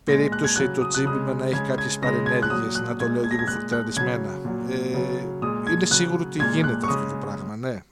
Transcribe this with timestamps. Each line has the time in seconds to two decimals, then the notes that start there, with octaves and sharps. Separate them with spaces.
0.07 A#2 G#3 A#6
0.32 F#6
0.44 G#6
0.56 C#3 F#3 F#6
0.81 D#6
0.94 F#6
1.05 C#3 G#3 D#6
1.53 C#3 G#3 G#6
1.78 G#6
2.02 C#3 G#3 A#6
2.26 G#6
2.42 F#6
2.50 A#2 F#3 D#6
2.75 F#6
3.00 A#2 G#3 G#6
3.24 G#6
3.31 A#6
3.39 G#6
3.47 A#2 G#3 F#6
3.72 F#6
3.96 C#3 F#3 G#6
4.45 A#2 F#3
4.94 C#3 F#3
5.42 A#2 G#3 D#6
5.67 G#6
5.91 C#3 F#3 F#6
6.39 A#2 G#3 G#6
6.64 F#6
6.84 C#6
6.88 C#3 G#3 D#6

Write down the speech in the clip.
περίπτωση το τζίμπι να έχει κάποιες παρενέργειες, να το λέω λίγο φουλτραρισμένα. Ε, είναι σίγουρο ότι γίνεται αυτό το πράγμα, ναι.